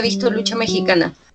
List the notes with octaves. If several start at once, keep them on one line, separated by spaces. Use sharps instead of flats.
G3
F#3 F#4